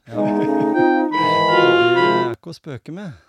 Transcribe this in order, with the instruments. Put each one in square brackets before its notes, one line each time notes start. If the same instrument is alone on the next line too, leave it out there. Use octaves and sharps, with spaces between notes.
[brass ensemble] E2 G#3 [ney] D#4
[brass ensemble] C#3 A3
[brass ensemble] C4 F4 [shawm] G5
[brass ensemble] G#2 D#3 E3 [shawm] B5
[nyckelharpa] F4 [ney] F#4
[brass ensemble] D#3 F3 G#3 [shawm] B5